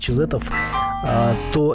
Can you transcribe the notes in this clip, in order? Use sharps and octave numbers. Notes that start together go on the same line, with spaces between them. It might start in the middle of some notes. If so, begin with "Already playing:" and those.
G#1 A#3
D#2 E6 B6
G5 C6 D6
G2
F1 D4 G#4